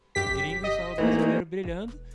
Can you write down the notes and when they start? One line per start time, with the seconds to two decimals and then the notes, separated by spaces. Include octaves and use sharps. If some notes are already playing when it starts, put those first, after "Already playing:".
0.15 F#2 G4 B6
0.64 D#5
0.98 C2 E3 A3 A#3 D#4 F#5